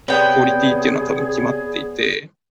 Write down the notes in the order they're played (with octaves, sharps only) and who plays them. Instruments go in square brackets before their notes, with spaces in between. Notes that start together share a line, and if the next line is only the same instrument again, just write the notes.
[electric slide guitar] C3 [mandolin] B3 G5 [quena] G#4 [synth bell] C#5 D5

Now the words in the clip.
クオリティっていうのは多分決まっていて、